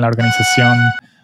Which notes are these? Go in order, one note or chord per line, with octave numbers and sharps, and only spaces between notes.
F#5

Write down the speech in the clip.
la organización